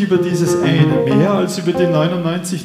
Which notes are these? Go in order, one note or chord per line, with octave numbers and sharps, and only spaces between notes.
F3
F3
F3
C#3
D#3
C4
A#3
G#3
C4